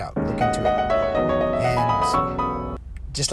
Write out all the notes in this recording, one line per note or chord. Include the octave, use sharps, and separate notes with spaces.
D#2 D#3 G#3 C#4
D#5 F#5
D#5 F#5
D#5 F#5
C#5 E5
C#5
E2 D#3 F#3 B3 D#5
C#5
D#5
E5
D#5 F#5
G#5 B5
B5 D#6
B5 D#6
E2 B2 F#3 C#4 C#6 E6
B5 D#6